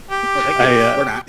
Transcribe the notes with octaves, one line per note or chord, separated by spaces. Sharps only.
G4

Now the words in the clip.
Well, thank you. I uh, We're not.